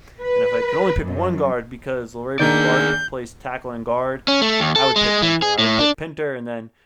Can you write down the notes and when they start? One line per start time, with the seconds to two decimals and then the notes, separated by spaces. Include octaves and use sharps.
0.21 B4
1.03 F#2
2.39 D#3 A#3 D4 G#4 D5 G6
4.28 C#4
4.42 A3
4.60 D#2
4.76 A4
4.96 G#3
5.22 E3
5.42 G#4
5.59 A2
5.79 D4